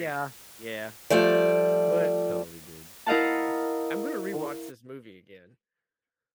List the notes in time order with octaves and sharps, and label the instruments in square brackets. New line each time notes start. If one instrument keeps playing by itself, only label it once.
[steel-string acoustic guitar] F3 G3 A3 D5
[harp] E4 A#4 D#5 F5 F#5 A5